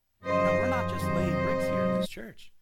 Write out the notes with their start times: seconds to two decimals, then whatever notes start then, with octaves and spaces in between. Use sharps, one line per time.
0.23 F#2 C#3 F3 C5 D#5
0.91 F2 C3 D#3 F#3 C5 D#5
1.60 G#2 F#3